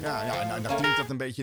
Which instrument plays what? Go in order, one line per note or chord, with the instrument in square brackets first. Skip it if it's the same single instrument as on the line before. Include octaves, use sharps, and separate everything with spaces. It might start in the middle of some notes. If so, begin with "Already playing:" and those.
[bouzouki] A3
F3
A3 A#3 C#4
[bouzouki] G#4 [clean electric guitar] A#4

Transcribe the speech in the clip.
ja, ja. En, en dan klinkt dat een beetje.